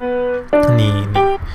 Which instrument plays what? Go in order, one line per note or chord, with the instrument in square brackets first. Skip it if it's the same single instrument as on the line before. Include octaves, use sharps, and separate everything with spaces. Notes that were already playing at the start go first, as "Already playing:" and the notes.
Already playing: [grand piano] B3 B4
D4 D5
G4 G5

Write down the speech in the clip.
Ni, ni,